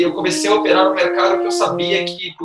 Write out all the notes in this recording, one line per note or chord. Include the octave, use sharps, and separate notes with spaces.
D#4
F4
F3